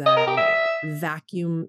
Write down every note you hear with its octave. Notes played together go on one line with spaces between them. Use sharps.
D#5
A#4
G4
E5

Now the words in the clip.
uh vacuum